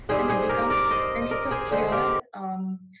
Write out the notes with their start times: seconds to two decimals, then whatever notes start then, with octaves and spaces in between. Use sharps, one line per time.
0.09 G#2 G3 C4 G#4 C5
0.29 G#4 C5
0.49 G4 A#4
0.70 A#4 D5
0.91 C5 D#5
1.22 D#5
1.31 A#4 D5
1.51 G#4 C5
1.71 D3 G#3 C4 G#4 C5
1.92 G4 A#4